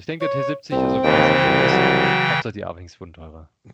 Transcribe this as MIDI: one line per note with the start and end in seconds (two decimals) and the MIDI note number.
0.21 0.53 73
0.72 0.97 36
0.72 1.69 60
1.03 1.35 39
1.03 2.40 49
1.03 2.40 52
1.03 2.40 79
1.41 2.13 36
1.70 2.30 54